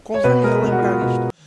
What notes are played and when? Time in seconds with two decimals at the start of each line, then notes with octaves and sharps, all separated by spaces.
0.14 C#5
0.24 B2 B4
0.43 G#3 A#4
0.63 B2
0.72 F#4
0.82 G#3 F4
0.91 F#4
1.02 B2